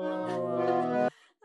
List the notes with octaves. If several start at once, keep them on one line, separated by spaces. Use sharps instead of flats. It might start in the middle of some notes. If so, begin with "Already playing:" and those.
Already playing: D#4
B2
B3 F4
G#3 B4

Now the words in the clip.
wow, wow,